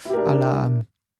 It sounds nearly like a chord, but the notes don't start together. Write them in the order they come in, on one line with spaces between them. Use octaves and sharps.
E4 G4 A#4 D4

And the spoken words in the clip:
alla,